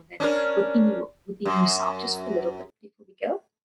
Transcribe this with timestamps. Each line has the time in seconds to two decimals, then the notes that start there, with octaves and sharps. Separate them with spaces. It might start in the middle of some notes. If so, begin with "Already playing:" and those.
0.20 C#4 D4 A#4
1.45 F#2